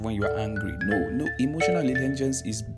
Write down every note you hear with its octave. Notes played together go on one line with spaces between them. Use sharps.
A4 D5 F#5 F6
F#6
G#6
A4 F5 A6
A6
A4 D5 F#5 C#7
A6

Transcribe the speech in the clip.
when you are angry. No, no, emotional intelligence is